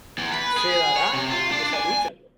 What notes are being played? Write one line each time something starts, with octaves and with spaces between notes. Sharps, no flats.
E2
B4
G#4
C#5
C3
F4
D4
G#5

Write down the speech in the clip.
se dará esa lucha